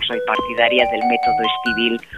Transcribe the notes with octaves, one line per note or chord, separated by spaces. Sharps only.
B4
C6
D5
G5
F#5
F#5
C6
F#6